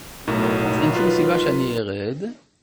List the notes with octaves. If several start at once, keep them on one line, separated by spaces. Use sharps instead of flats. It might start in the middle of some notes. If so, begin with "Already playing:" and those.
B1 A2 F#3 D#4 A#4
F4 B4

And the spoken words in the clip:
אז אין שום סיבה שאני ארד